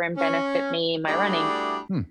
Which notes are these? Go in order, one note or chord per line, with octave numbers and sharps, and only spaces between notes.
C#4
G3 A3 D4 E4 F#4 G#4